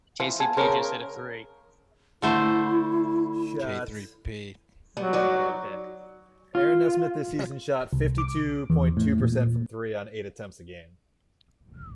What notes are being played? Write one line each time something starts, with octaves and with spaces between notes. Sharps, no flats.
E3 F3
B3 G#4 A5
C#3 C#4 A#4 C5
D3 A3 E4 C5
F#3 G3 B3
D#4 F#4 D5
F4
C2
D6
E2
A2
A#2